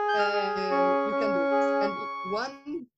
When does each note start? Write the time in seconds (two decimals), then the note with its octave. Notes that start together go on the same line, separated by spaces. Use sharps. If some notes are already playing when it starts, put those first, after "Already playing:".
Already playing: G#4
0.09 G6
0.19 F6
0.33 G#4
0.71 C#4 C#6
1.11 C#4
1.51 G#4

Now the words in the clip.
uh, you can do it. And it, one